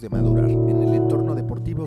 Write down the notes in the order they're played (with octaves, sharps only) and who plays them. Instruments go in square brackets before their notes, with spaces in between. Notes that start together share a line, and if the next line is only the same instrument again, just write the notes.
[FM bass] E1 [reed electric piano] A#2 [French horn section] D3 F#3 E4